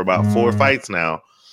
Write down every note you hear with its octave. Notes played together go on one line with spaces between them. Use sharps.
G#2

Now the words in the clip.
about four fights now,